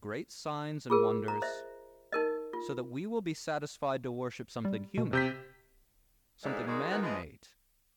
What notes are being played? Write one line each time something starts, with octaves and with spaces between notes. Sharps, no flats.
F4 G#4 A#4
A#5
C5 D#5 E5
D#4 A#4 D#5
F4
G3
B2
C3 G6 B6
G#2 D3 E3 G3 G#3
D#3 G3 G#3 F#4 G#4
D#3 E3 B3 C4 F#4
E3 F3 G#3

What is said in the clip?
great signs and wonders so that we will be satisfied to worship something human, something man made,